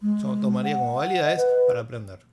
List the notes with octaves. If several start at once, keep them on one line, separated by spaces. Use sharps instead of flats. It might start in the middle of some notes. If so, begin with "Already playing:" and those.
G#3
F#5
D#5
B4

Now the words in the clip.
yo tomaría como válida es para aprender.